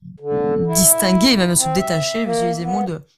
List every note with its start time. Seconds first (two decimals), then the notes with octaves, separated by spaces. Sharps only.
0.20 D3
0.67 E4
1.58 C4
1.79 E5
2.24 A#3
2.62 B3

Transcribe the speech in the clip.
distinguer, même à se détacher, utiliser les mots de,